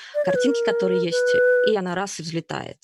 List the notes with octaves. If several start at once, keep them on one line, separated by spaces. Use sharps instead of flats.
D5
C#5
B4
A#4
B4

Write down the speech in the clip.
картинки, которые есть, и она раз и взлетает.